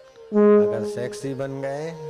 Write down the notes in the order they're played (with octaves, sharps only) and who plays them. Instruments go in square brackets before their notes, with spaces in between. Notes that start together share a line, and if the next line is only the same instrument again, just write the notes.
[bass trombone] G#3